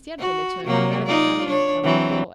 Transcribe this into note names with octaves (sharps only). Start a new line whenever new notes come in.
F#4
C3 F#3 A#3
D#4 F4 D5
D4 C#5
E3 F#3 C4